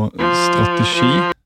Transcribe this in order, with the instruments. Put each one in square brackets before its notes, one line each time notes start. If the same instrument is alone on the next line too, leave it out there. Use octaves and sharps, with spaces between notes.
[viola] F3
F3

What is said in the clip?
strategi.